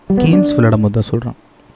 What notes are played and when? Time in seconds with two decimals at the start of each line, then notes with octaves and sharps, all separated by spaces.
0.10 G3
0.17 B3
0.25 D#3
0.33 D4